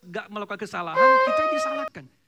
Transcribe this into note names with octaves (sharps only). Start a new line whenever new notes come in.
C5
D#5